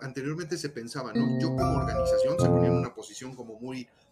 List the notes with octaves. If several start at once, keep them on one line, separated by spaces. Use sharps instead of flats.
C3 A#3
A#1 E2 E5 F5 D6
C5
F2 B2 E3 B3 D#6